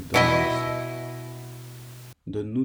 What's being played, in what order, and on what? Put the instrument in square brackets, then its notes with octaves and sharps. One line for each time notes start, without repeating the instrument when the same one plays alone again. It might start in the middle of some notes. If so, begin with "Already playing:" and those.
[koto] B2 E4 D#5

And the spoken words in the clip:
dans la moisson. Donne-nous